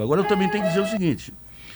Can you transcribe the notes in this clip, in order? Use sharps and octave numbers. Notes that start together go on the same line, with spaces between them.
G#4
E5